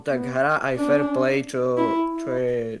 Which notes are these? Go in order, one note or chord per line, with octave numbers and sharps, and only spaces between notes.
B3
C#4 D4
B3
C#4
C#4 E4
E4
E4